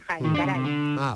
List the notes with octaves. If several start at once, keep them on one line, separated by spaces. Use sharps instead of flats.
D#3
D4
C#3
C3
D3